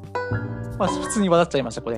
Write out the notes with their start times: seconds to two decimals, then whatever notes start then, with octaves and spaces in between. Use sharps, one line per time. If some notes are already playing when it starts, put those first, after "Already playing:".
0.15 B4
0.31 A#1 F6 G#6
0.87 F#3 D4 C5 B5
1.02 C#6 G6 A#6